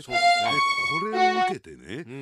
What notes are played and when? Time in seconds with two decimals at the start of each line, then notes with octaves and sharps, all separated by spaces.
0.14 F5
0.49 C#6
1.15 F#4